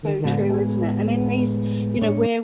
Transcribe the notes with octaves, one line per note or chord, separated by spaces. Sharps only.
A2 G#3 B3 F#4
G#4
A2 G#3 D4 C#5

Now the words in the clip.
so You know. true, isn't it? And in these, you know, we're